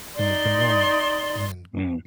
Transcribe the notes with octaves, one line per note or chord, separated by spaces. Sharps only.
D#4 D5 C6